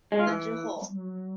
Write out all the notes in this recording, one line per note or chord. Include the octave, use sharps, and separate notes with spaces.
G#3
F4
E3